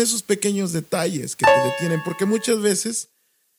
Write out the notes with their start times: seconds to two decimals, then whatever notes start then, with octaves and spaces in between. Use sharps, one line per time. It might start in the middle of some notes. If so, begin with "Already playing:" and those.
1.44 C#5 A5